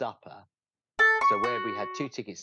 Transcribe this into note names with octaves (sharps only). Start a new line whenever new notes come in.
A4
C#6
F#4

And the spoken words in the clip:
Upper. So where we had two tickets